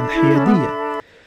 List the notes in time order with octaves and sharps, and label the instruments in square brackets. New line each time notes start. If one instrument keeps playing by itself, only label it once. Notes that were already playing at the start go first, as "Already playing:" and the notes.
Already playing: [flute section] D4 A4 E5 B5
[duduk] E4
C#4
B3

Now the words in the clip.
الحيادية.